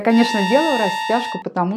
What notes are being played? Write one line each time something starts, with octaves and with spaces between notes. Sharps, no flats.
A5 A#5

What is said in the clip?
конечно, делаю растяжку, потому